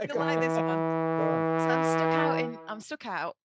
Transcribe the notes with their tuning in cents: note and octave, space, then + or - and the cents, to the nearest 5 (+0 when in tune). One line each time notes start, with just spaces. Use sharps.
E3 -25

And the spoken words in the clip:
You'll like this one. Go on. So I'm stuck out in I'm stuck out.